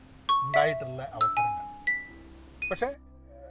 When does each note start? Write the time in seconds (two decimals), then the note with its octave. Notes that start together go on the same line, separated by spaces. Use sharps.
0.29 C#6
0.54 E5
1.21 E6
1.37 G#5
1.87 B6
2.62 D#7